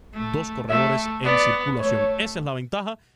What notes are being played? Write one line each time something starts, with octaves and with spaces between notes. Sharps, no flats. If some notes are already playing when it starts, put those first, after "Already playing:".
A3
A3 E5
B3 D5
A3 C#5